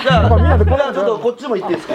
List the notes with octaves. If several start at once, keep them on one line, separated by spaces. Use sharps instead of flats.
E3
E2
G#2
E2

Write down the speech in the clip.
じゃあ、だからみんなでこちょっとこっちも行っていいですか？